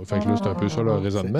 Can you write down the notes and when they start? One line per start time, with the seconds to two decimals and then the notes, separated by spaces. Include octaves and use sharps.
0.10 G#3
0.25 A#3
0.39 G3
0.54 F3
0.69 D#3
0.83 D3